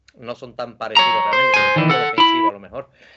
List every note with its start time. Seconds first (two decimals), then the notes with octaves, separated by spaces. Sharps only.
0.97 C#5 A#5
1.33 C5
1.54 C5 G#5
1.76 D#3 E3
1.90 A4 F#5
2.18 E4 B5